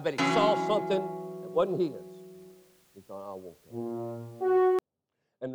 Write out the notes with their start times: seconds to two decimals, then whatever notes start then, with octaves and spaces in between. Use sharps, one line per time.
0.18 E3 F#3 C#4
3.72 A#2
4.42 F#4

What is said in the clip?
bet he saw something that wasn't his. He thought, I want that. And